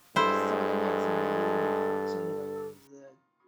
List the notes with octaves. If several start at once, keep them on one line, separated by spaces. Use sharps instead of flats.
G2 G#3 E4 A4 C5